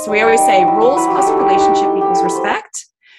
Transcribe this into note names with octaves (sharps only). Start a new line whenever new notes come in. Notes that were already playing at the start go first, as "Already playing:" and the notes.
Already playing: D#4 C5 D#5
G3
G3
D#4
F#3
E4
F#3
E4 B4
F#3 G4
G4
D#4 A4
F#3 G4
D#4 G4
F#3
E4 G4
F#3 G4
E4 A4
F#3 B4
C5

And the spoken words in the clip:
So we always say rules plus relationship equals respect